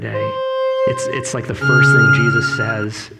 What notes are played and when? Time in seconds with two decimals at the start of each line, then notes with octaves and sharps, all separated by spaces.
0.15 C5
1.61 C#3 G#4 F6